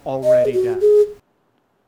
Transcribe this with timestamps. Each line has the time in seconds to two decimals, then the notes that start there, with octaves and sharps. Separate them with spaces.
0.24 D#5
0.45 G#4
0.53 F#4
0.81 G#4